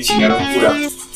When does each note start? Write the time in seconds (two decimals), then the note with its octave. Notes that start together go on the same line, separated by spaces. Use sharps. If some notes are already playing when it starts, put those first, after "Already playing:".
0.10 G#4
0.20 F#4
0.30 F#4
0.40 C#4
0.68 D4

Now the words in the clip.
chingar a un cura,